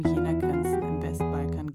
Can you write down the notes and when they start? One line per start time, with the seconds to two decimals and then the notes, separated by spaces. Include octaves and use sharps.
0.05 E2 E4
0.17 F4
0.28 E4
0.43 E2 F#4
0.53 F4
0.65 F#4
0.73 G4
0.81 E2 G#4
1.20 E2 G#4